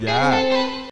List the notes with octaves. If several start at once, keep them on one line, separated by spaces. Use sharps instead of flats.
G#4
C4
A4
C5
B4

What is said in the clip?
Ya.